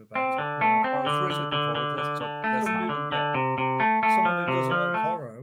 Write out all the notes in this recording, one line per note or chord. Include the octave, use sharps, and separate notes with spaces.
C4
D3
A3
C4
D3
D3
D3
D3
D3
D3
A3
A3
D3
D3
C3
C3
A3
A3
F3
C3
F3
A3